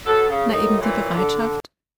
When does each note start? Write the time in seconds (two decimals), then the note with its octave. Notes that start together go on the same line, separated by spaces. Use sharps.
0.05 F#3 B3 A4
0.28 C#3
0.51 D#2 A2 A#3 D#4
0.79 A#2 E3 F#3
1.14 D3